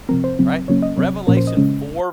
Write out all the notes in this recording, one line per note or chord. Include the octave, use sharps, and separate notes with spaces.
C3 F3 C4 A#4
C5
C#3 F#3 C4
C#3 F#3 A#3 C#4 C#5
D#5
C3 F#3 C4 C#5
A#2 F3 A#3 C#4 A#4
C5
D#5
C#3 G#3 C#4